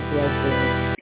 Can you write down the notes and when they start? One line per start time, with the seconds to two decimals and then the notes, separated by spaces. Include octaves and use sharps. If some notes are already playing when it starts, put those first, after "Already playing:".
Already playing: E2 B2 G3
0.22 A4
0.51 B4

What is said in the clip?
crush on,